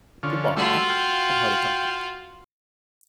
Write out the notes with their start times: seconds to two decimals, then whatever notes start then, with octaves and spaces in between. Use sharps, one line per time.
0.23 D3 C#4 F4
0.56 G3 A3 F4 F#4 E6
0.89 F5 G5